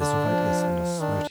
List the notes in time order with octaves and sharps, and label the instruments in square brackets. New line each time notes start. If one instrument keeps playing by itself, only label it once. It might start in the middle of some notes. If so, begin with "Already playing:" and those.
Already playing: [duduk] D3 [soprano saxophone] D4
[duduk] F3
[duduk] D#3 [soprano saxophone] D4